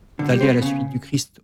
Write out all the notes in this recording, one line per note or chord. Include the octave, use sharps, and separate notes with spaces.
D3
G3
C4
B3
C#3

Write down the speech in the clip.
d'aller à la suite du Christ